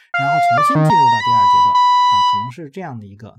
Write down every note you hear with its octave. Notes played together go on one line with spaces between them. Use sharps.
F5
D5
D#3
A#5
B5
B5